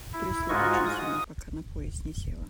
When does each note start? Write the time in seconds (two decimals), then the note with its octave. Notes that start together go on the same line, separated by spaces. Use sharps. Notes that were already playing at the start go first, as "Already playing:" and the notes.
0.13 E4
0.49 G#2 G#3 F4 F#4 D#5 C#6
0.86 D#6